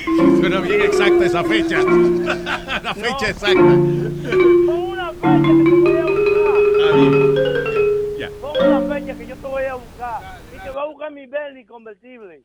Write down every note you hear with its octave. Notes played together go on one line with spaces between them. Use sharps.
E4
E3 G3 A#3 C#4 E4 F4
G#4
G4
F#4
F4
E4
F#4
F3 A#3 D#4 F4
F#4
D3 F3 A#3 D4 F4
F#4
F4
D3 F#3 A#3 D4 E4
E4
F4
G4
G4
G#4
G4
G#4
G4
G#4
G4
G#4
G4
D3 F#3 A#3 C#4 G#4
G4
G#4
G4
C5
B4
A#4
A4
G#4
C5
F#3 A#3 D4 C#5